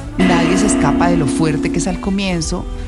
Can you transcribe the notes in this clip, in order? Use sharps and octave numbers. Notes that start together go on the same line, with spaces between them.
B3 C#4 F4 A#4 E5 F5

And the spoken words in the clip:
nadie se escapa de lo fuerte que es al comienzo,